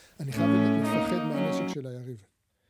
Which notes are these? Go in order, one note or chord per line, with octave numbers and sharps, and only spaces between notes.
A2 C#4
A#3 D#4
F#3 C#4